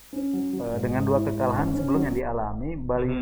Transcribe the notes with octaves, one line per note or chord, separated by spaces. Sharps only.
C#4
F#3
F#3
G#2
G#2
E4
G#2
C#4
C#4
F#3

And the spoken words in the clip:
eh, dengan dua kekalahan sebelum yang dialami Bali Hmm.